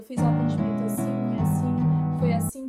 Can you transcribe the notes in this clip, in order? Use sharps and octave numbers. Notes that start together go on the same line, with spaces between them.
G#2 D#3 F#3 A#3 D4
B2 G#3 C#4 E4
B2 G#3 C#4 E4
G2 D#3 F#3 B3
G2 D#3 F#3 B3
G2 E3 A3